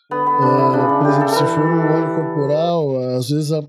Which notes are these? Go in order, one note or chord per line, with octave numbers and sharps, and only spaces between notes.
D3 B3
B3
D3 D4
E4
C#3 D4
D4
C#3 G4
A4
E3 A4 B4